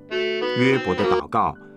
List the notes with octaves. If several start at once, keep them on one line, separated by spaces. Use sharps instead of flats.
A3 F#4
B3 D#4
C4 D#4
B3
A#3 F#4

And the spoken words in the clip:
约伯的祷告